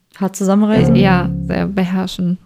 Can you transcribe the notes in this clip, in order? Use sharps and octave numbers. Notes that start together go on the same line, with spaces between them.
C#2 C#3 F3 B3